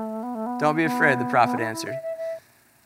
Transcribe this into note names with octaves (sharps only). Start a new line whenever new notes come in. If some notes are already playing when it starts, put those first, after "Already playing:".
Already playing: A3
B3
A3
B3
B3
B3
E4
E4
E5
E5
E5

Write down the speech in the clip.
Don't be afraid, the prophet answered.